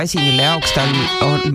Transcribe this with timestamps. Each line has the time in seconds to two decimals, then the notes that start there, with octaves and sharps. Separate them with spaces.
0.18 G4
0.62 C5 D#5
0.79 B2 D3
0.94 E3 F#3
1.07 F#4